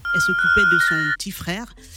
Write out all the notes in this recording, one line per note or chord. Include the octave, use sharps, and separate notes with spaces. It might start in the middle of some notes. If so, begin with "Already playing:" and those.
F6
F#6
F6
A#6
A6